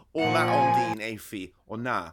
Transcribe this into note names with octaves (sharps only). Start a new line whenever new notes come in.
A#2 F3 F#5
G#5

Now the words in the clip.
ola ond un eiffi, o na,